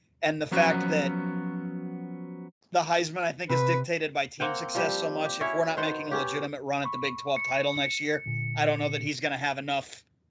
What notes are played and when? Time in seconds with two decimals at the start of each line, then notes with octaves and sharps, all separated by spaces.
0.51 F3 F#3 B3 C#4 F#4
3.50 C3 B4
4.40 A#3 C4 F#5 G5
4.75 F3 G3 G4
5.25 G4
5.41 C#4 E4 F#4 C#5
5.77 D#3 B3 C5 F#5
6.11 B3 C#4 G4
6.84 B5 C#6
7.36 C#7
8.26 A#2 D3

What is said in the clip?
And the fact that the Heisman, I think, is dictated by team success so much. If we're not making a legitimate run at the Big 12 title next year, I don't know that he's going to have enough